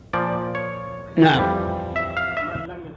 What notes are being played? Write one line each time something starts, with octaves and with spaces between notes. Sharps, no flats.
A#2 F3 D5
C#5
F2 E3 G3
E5
F5
E5